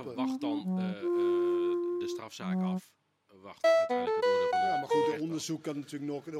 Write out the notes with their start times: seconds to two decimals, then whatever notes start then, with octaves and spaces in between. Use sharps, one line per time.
0.16 C4
0.40 D4
0.63 F#3
1.01 F4
2.40 F#3
3.64 E5
3.90 B3
4.07 A4
4.22 B4
4.53 F#5
4.91 A#4